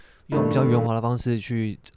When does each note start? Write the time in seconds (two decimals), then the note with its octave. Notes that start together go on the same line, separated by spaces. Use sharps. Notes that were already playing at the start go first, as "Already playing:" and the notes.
0.32 G2 D#3 A3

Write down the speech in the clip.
用比较圆滑的方式去